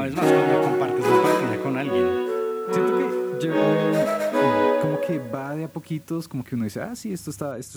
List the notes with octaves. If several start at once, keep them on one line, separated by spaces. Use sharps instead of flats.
E4
D#3 F#3 C#4 F#4
F#4
F#3 A3 E4 G#4 B4
F#4
D#4
B3 F#4 C#5
A4
F#3 B3 F#4 B4
B4
D#3 G#3 D#4 G#4 C#5
D#5
E5
D#5
B3 D#4 G#4 B4 C#5